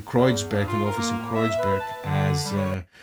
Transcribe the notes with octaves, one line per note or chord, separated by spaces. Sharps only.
E2
G2
F4
A#4
A#3
A2
E5
B4
A5
D3
G3
C#5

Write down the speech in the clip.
Kreuzberg, in the office in Kreuzberg, as uh,